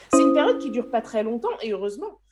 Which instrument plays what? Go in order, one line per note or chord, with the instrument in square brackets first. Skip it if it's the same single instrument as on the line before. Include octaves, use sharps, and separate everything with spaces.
[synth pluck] C#4 E4 C5 D#6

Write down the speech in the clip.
C'est une période qui dure pas très longtemps, et heureusement.